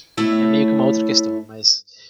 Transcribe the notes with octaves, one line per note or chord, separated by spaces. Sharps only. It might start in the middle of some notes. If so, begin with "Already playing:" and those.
A3 E4 C#5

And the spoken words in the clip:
é meio que uma outra questão, mas